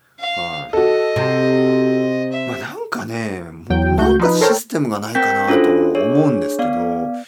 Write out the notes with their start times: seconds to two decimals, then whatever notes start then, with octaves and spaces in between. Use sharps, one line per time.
0.20 F5
0.73 F#4 A4 D#5
1.16 C3
2.32 E5
3.70 E2 F#3 G5
3.97 C#2 A3 F#4 G6
4.19 F3 D#4 B4
4.41 A4 A#4 C5 C#5 G5
5.15 C4 A#4 G5 G6 B6
5.48 C#4 D4 F4 F#4 A4 C5
5.95 D4 G#4 C#5
6.59 B3 D5 F5